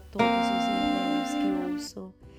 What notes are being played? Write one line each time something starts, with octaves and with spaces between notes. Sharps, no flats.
A#3 C4 F5
D4